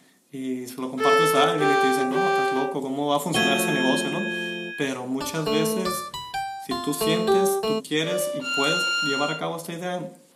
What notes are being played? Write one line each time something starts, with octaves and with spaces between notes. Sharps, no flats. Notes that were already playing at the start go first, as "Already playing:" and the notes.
A4
G4
G4
F3 A3 F#4 G#6 D#7 G7
D4
A3
D5
B5
G5
F4
A3
G4
A3
D5
F6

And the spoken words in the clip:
y se lo compartes a alguien y te dicen, no, estás loco, ¿cómo va a funcionar ese negocio, no? Pero muchas veces, si tú sientes, tú quieres y puedes llevar a cabo esta idea,